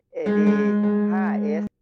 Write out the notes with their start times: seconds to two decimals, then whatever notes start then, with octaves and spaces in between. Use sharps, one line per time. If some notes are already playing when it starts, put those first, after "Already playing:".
0.26 G#3
0.47 G#3
0.83 G#3